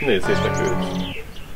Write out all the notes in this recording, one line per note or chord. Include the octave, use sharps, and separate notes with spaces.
F#2 C#3 F#3 G#3 D4